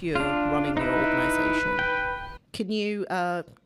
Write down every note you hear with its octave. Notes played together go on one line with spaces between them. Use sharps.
D4 F4
D#4 E4 B4
G5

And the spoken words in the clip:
You're running your organization. Can you, uh,